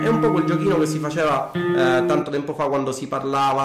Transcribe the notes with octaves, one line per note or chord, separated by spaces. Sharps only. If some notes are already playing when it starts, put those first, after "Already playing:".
Already playing: D#3
F3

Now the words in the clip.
È un po' quel giochino che si faceva eh, tanto tempo fa quando si parlava,